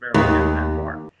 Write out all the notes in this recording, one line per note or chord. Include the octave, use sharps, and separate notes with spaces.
D#2